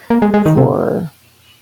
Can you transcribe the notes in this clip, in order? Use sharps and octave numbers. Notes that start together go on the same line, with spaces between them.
A#3
G#3
G#3
D#3
C3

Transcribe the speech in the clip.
for